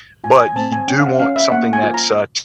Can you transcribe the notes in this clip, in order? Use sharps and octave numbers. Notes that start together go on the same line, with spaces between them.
F4 G#5
G#5
C4 A5
G#5
C#4 G5
F5
F#5
C#4 F5
E5
A#3 F#5
G#5
F4
A#5